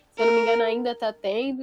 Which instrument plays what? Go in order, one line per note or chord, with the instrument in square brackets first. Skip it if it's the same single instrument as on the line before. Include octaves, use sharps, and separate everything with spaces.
[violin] A#4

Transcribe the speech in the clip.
Se eu não me engano, ainda tá tendo.